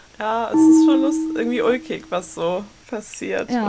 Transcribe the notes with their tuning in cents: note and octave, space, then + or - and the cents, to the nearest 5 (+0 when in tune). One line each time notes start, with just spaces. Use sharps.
D#4 +40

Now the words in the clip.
Ja, es ist schon lust, irgendwie ulkig, was so passiert ja.